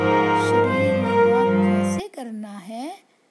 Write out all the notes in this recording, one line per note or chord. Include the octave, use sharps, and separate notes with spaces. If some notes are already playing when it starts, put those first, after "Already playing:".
Already playing: G#2 F3 A#4
G2 F3 C5
A#4
G2 F3